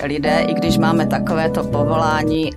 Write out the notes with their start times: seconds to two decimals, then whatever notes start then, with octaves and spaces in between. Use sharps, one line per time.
0.25 F3 G#3 B3 D5 F#5
0.69 C3 G3 G#3 C#4 E4
1.45 B4
1.72 A#2 A#4 D5